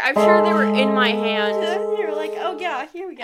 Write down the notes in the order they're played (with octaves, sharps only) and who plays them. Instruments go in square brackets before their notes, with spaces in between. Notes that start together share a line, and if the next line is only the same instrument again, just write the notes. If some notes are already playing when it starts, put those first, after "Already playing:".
[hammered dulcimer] G#3 A4 E5 C6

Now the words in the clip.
I'm sure they were in my hand. you were like, oh yeah, here we go.